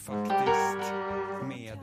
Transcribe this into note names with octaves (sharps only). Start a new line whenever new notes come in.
G#2
G3 G4
F#4 A#4 C#5
F#4 A#4